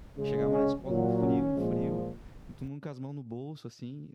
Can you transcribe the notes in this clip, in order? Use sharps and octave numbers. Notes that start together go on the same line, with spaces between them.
C#3 G#3
C#4
A#2 F#3
C#4
A#2 F3 G#3